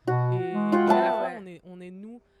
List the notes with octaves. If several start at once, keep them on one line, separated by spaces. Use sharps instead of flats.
B2 F#4
G#3
F4 F#5 G5
B4 E5 A5